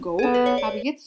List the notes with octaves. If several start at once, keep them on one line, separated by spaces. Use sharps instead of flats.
G#4
B3 A4
B4
C#5
D5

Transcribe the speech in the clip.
Go habe jetzt